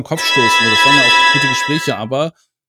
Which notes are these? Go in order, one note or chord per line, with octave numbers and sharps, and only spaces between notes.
B5 E6 G#6 A6 B6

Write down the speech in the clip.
den Kopf stoßen. Das waren ja auch gute Gespräche, aber